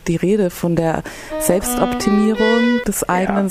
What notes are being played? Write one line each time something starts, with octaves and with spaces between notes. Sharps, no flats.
D#4
B3
G4
B4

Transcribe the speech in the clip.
die Rede von der Selbstoptimierung des eigenen ja.